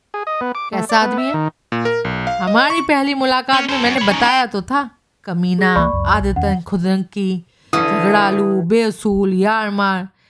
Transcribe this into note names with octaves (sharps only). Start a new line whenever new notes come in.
G#4
D#5
B3
D6
A3
D5
B3
E5
D#3
A#2
A#4
B1
F5
D#5
C#6
C#4
A4 C5
F#2
C#5 B5
C#4 D#4
G5
G#4 A#6
C#2 A3 A#3 D5 B5 C#6
C#2 F#2
B1
E2 D#3 C#4 F#5
D3 E3 E4 D#6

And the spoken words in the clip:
कैसा आदमी है? हमारी पहली मुलाकात में मैंने बताया तो था, कमीना, आदतन खुदंकी झगड़ालू, बेअसूल, यार मार